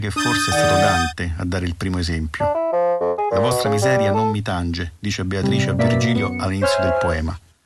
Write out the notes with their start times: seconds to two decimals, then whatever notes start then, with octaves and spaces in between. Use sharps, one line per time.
0.16 D4 D#6 G6 A6
0.52 D#3 G#4 D5 F#5
2.40 D4
2.54 E4
2.72 F3
3.00 F2
3.18 G#4
3.31 A#2
3.50 B2
3.65 C#3
3.82 G3
4.14 A4
5.42 C3 G3
5.78 B2 A#3 D5 E5 B6
6.14 F#2 B3 C#7
6.62 C5 C#5 E5 G#5 F6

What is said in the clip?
che forse è stato Dante a dare il primo esempio. La vostra miseria non mi tange, dice Beatrice a Virgilio all'inizio del poema.